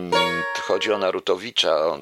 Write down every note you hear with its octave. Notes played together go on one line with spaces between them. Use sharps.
A#4 C#5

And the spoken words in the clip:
E, chodzi o Narutowicza.